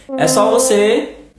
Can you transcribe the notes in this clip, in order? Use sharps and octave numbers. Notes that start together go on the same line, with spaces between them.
C4